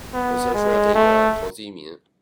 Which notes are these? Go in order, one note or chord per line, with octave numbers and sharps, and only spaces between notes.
B3
G#3
A3